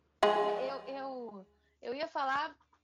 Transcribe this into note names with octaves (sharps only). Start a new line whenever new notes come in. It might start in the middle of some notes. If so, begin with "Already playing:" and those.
F3 G#3 G#4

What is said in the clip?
É, eu, eu, eu ia falar